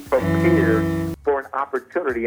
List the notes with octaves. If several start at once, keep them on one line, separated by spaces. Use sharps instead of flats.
F#2 E3